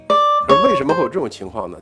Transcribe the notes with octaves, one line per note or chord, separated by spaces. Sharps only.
D5
C#5
C5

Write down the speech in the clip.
而为什么会有这种情况呢？